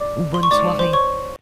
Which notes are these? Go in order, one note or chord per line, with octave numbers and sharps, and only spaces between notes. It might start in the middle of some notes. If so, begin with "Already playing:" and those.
Already playing: D5 D6
C6
C#6
D5 D6
C5 C6
C#5 C#6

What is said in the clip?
ou bonne soirée. Mhm.